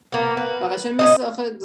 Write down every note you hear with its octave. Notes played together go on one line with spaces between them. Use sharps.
A#3 B3
B4
C#4 D#4 D#5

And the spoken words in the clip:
و قشنگ مثل آخه